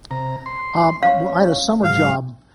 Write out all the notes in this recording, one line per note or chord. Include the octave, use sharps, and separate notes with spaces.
C3 A#5
C6
C#4 F5
G#2 F#3 F5